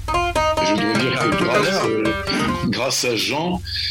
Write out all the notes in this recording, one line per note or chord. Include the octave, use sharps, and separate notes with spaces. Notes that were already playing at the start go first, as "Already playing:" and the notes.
D#4
F4
D#4
D#4
A#3
G3
F3
D#3
G3
F3
G#3
G3
G#3
G3
G3
G3
D#3
F3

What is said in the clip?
Je dois dire que grâce, euh, grâce, à Jean,